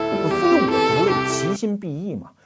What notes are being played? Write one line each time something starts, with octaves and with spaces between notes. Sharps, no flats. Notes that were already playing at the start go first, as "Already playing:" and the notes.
Already playing: D2 A2 E4 A4 C5
G3
E2 G4
C4
E3 A4
C3
C2 G4
E4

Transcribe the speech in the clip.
非我族类，其心必异嘛。